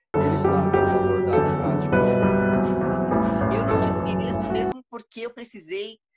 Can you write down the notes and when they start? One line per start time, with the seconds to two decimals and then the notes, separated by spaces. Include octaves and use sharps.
0.14 F#1 F#2 D3 G3 A4
0.43 F#1 F#2 D3 G3 G4
0.74 G1 F#2 F#3 G4
1.03 G1 F#2 F#3
1.33 F#1 E2 D3 A4
1.63 F#1 E2 D3
1.92 C2 B2 G3 B4
2.22 C2 B2 G3
2.51 E2 C3 F#3
2.81 E2 C3 F#3
3.11 A1 A2 E3 G3
3.41 A1 A2 E3 G3
3.70 F#1 F#2 E3 A4
3.99 F#1 F#2 E3
4.30 A1 G2 E3
4.50 F#4